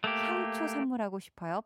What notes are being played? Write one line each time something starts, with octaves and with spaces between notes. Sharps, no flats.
A3 A#3 G4